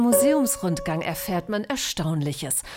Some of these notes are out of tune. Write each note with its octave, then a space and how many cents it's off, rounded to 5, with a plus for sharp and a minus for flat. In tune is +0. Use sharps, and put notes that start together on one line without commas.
C#5 +10